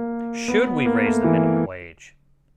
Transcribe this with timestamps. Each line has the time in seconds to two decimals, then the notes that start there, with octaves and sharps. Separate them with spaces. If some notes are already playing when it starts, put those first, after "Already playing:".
Already playing: A#3
0.48 B3
0.67 B3
0.86 A#3
1.06 A3
1.24 E3